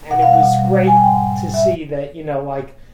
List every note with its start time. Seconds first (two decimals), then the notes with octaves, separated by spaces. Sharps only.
0.11 B2 F#5
0.22 F5
0.27 G3
0.33 F#5
0.43 B2
0.59 G3
0.74 B2
0.87 B2 G#5
0.97 G5
1.06 G#2 F#5
1.22 G#2
1.38 F#3
1.54 E5